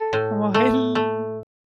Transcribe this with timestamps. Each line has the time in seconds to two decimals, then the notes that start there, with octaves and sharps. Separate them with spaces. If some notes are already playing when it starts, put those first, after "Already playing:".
Already playing: A4
0.13 A2
0.54 A3
0.95 A3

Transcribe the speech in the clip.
Como él.